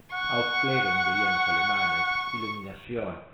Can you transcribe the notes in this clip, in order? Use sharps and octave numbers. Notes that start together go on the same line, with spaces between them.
F#5 C#6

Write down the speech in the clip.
Aufklärung dirían los alemanes, iluminación,